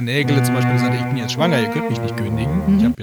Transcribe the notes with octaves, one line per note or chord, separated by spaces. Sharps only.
B2
A#3
A#2
D#2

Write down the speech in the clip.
Nägele zum Beispiel gesagt hat, ich bin jetzt schwanger, ihr könnt mich nicht kündigen. Mhm. Ich habe